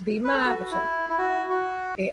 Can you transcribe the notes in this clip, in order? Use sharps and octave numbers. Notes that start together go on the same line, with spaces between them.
B4
A4
F#4
E4
E4
F#4
F#4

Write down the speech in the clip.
בימה, וכן. אה,